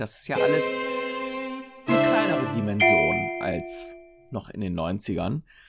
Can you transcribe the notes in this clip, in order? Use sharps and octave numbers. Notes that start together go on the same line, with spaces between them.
C4 G#4 B4 C5 D#5
C#2 D4 E4 C5 E5 C6 C7
F4 E5 F#5 C7 D7 G7